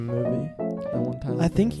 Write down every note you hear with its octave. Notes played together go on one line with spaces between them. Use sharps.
C#5
D5
A#2 F#3 B3 D#5
F3 A3 C#4 E5
C#5
D5
A#2 F#3 B3 D#4 E5
D#3 F#3 B3 D#4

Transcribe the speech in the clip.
movie that one time. I think